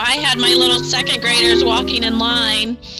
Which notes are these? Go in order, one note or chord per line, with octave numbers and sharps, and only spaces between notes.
D3
G4
C4 F4
D3
F3
F3 D4
F4
C4 G4
G3
C4
F3